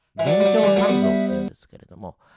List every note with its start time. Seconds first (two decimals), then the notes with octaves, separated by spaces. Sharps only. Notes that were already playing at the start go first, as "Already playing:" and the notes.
0.18 E3 E5
0.26 F#3 D5
0.40 G3
0.46 F#3
0.58 A3
0.63 E3 G3
0.76 F#3 A3
0.88 G3 B3
1.02 E5
1.28 C5